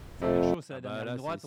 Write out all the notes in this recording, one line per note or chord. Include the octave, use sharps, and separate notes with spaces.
F2 C3 F3 A3